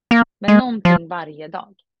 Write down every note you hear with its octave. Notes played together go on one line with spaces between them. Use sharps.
A#3
G#3
F3